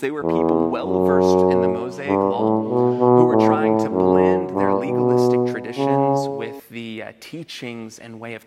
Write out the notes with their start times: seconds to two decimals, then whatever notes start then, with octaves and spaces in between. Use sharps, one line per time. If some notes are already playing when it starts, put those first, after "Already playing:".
0.23 E2
0.85 F#2
2.08 G2
2.38 A2
2.69 B2
3.00 B2
3.31 A2
3.61 A2
3.92 F#2
4.54 G2
4.85 B2
5.77 C#3